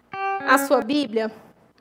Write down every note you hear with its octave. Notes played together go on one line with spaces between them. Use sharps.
G4
C#4